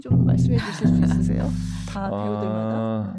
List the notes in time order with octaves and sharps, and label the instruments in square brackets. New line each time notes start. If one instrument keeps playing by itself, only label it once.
[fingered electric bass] F1 F2 B2
G#1 F3 B3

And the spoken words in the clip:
좀 말씀해 주실 수 있으세요? 다 아, 배우들마다.